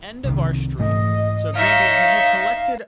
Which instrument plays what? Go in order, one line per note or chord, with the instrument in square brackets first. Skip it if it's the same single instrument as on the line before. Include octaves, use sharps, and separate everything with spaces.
[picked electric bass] C2 C3 D#3
[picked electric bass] G#2 E3 A3 [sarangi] D#5
[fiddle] D#4 E5 [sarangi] C#5 [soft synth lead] F5